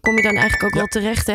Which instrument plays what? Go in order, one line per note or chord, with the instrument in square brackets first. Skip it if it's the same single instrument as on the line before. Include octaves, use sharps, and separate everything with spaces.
[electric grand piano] B6
C#7
C#7
A6
A6